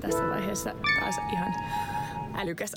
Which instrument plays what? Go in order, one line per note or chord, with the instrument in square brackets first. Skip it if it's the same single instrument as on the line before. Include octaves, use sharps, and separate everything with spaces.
[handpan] E4 A4 B4
[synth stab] D6 A6 C#7
[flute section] G#5 A#5